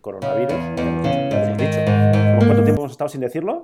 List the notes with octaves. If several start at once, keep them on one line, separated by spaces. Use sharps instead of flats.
C#3
E2
E2
C#3
G#2
D#3
G#2
G#2
A#3